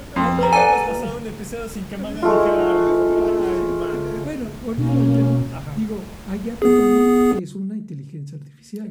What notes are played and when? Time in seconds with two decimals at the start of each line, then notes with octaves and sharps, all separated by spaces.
0.16 F2 C6
0.39 B4 A#5
0.53 A4 D5 F#5 G#5
2.22 G#3 A3 F4
4.78 B2 A#3 C#4
6.62 B3 G#4